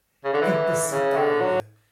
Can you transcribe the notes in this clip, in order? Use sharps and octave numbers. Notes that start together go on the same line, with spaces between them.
C#3
D3
E3
C#3
D3
F#3